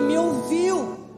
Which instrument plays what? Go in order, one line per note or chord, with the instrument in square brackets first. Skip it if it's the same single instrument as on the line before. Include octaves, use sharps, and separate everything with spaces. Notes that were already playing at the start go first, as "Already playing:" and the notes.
Already playing: [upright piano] B2 A3 B4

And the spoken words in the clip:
me ouviu